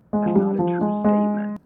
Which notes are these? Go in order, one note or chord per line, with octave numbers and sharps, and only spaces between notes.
G#3
F3
G3
F3
G#3
G#3